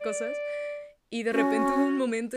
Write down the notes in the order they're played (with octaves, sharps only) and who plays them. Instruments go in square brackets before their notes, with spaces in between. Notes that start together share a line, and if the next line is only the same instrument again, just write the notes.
[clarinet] D5
[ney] C#4 [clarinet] F#4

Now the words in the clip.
cosas. Y de repente hubo un momento